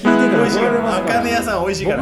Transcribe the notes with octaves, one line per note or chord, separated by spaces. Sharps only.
G#3 B3 E4 F#6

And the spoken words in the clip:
聞いてたら美味しい怒られますから。茜屋さん美味しいから。